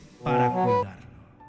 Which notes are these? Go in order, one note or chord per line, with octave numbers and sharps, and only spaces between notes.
B2
F#3
B4